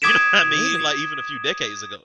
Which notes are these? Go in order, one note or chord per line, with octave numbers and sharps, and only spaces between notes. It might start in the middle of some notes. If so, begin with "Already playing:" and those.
D6 D#6 G#6 B6 D7 E7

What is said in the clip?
You know what I mean? Really? Like even a few decades ago.